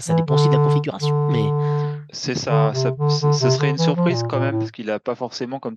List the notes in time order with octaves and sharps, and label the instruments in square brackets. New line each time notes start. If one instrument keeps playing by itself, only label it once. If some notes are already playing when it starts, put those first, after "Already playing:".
[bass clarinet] E3
D3
D3
D3
C3
D3
D3
C3
D3
E3
F3
C3
A#2
A#2
A2